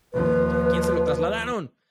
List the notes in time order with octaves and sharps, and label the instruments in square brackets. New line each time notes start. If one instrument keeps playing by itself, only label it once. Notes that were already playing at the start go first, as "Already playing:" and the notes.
[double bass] D#2 F3 [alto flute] B4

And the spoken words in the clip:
¿a quién se lo trasladaron?